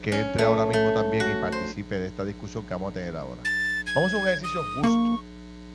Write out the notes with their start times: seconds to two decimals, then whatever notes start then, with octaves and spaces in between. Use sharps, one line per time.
0.12 C#4
0.38 A3
0.73 A3
1.20 F#4
1.52 C5
3.45 A6
3.87 G#6
4.44 D#6
4.83 A#3 C#6